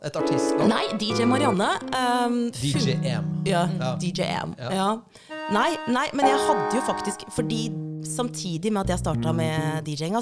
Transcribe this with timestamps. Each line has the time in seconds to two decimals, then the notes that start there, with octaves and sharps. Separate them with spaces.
0.19 C#4 D4 E4 G#4 A4 B4
0.68 C#5 E5
1.10 A2 G#3 F4 F#4 B4 D6
1.81 C4
2.74 D#3 F#3
5.30 D#4 A#5
6.22 G#3 D#4 F#4 G#4 G5
7.38 D#3
8.85 B1
9.13 A#2
9.57 D3